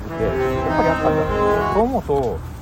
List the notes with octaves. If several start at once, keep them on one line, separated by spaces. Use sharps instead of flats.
E3
C3
C4
E3
D#4
C4
D#3
C4
G#3
E3
F#4